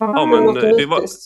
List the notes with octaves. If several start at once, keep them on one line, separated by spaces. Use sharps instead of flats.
A3
G#3
C#4
D#4